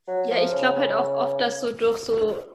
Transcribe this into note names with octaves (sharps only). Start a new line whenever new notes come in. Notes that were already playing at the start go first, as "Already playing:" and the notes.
F#3
F3
C#3